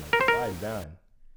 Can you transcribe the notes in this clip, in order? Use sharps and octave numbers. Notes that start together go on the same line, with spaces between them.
A#4
C5
A#4